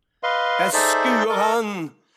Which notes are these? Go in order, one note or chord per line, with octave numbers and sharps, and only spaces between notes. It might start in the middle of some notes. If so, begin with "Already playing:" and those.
B4 D#5 F5 C6
D#4 G#4 A4 C5 D5 E5
A4 A#4 D#5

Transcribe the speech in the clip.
'Jeg skuer han,